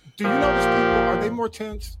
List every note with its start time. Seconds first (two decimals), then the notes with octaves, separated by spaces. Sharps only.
0.24 A#2 F3 A#3 G4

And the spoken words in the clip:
do you notice people are they more tense